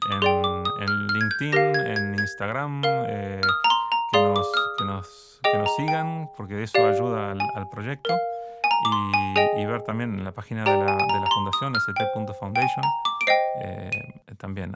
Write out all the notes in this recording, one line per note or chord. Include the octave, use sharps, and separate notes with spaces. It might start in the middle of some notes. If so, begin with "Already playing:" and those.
D#6
D6
G#4 D5 G5 C6
D6
D#6
F6
F6
G#6
G6
G4 A#4 F5 A#6
G#6
G#6
G#6
A#4 F5
F6
D#6
A#5
C6
A#5
G#4 D5 F5 C6
D6
F6
D#6
D#6
G#4 D#5 G5 D6
A#5
G5
G4 D5 F5
G#5
A#4 F5
G#5
A#5
D6
C6
G#5
G#4 D#5 G5 G#5
G4 D5 G5 A#5
G#5
G#5
A#5
A#5
C6
D#6
F6
C5 G5
G5
G#5
A#5
D6
D7
C5 D#5 G5 C7
D#7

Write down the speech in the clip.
en, LinkedIn, en Instagram, que nos, que nos, que nos sigan, porque eso ayuda al, proyecto. Y, ver también en la página de la, de la fundación, st.foundation, también